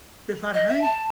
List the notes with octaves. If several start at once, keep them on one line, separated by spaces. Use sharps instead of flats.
D#5
E5
A5